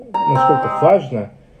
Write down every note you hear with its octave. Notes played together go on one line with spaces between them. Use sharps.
A#5
C4
G#3